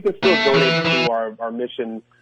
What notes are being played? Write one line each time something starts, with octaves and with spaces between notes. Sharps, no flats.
A3
E3
E3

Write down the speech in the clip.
can still donate to our our mission